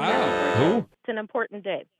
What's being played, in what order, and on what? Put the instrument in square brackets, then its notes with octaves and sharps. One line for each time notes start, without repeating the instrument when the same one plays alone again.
[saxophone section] G2 F3 A4 D#5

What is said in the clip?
them happy birthday. Who? It's an important day.